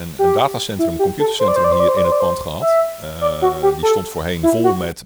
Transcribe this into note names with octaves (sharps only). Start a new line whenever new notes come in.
G4
E4
G4
A4
C5
D5
C5
D5
C5
D5
C5
D5
C5
D5
C5
E5
D5
F#4
G4
A4
E4
F#4